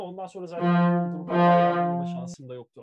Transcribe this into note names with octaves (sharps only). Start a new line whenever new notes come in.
F3
F3